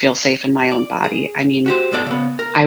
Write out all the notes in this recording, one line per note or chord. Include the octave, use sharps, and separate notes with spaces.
D5
G#4
F#4 G4 C5
C2 G#2 G#3 B3 A4 D5
C#3 B3
A#4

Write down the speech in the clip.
feel safe in my own body. I mean, I